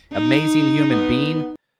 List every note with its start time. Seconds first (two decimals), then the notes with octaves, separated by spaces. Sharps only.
0.12 D#4
0.91 B3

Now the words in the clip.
Amazing human being.